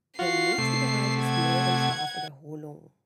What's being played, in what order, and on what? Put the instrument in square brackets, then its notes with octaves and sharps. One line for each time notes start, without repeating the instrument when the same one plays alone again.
[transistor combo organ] F4 F#4 [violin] C7
[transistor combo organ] C3 A3
[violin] F#5 G#6